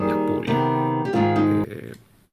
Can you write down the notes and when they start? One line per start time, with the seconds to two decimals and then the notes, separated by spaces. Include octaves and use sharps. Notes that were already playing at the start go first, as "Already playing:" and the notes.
Already playing: D#2 D#3 G3 G#4
0.47 C3 D#3 B3
1.05 G4
1.13 G#2 D#3 G#3 F4
1.36 D#4